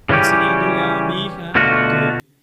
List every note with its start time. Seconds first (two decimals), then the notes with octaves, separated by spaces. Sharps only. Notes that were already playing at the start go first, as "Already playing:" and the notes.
0.09 C#3 E3 G3 C#4 G4
1.55 B2 D3 A3 F4 F#4